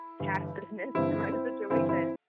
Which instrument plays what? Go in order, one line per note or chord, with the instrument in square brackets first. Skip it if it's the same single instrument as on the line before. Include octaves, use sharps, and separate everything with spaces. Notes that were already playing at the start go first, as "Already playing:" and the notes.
Already playing: [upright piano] E4
G1 G2 E3
G1 G2 E3 C4 E4
C4 E4
G1 G2 E3 C4 E4
C4 E4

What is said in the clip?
passiveness to my situation